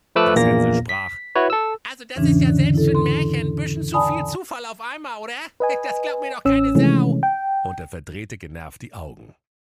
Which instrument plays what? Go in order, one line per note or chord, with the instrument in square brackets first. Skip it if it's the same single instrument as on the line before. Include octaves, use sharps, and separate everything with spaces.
[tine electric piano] F3 A3 B4 D6 E6 F#6
A#1 E2 A#2 A#3 A#6
B6
E4 F#4 B4 C#5
A4 E6
[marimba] E2 G#2 C#3 E3 C#4 D4
D3
E4 A4
C6
D5 G#5 A5 B5 D#6
[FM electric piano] B4 D#5 G#5
A1 C#4 E6
C3 D#3 E3 G#3 A3 C#4
G5